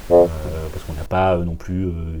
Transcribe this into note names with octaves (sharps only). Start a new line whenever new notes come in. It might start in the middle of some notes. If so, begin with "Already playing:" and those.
F2